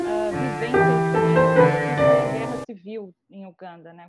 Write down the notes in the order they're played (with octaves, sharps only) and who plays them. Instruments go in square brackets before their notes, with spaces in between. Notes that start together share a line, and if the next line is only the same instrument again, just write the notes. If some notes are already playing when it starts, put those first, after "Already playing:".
Already playing: [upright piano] F4
[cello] D3
[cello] E3 [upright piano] G4
[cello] E3 [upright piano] A4
[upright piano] C5
[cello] D3 [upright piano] B4
[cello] C3 [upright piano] D5